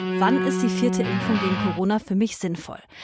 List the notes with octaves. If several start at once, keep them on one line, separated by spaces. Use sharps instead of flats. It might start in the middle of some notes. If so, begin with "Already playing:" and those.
Already playing: F#3
A#2
F#2
G#2
G#2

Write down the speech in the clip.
wann ist die vierte Impfung Impfung gegen Corona für mich sinnvoll?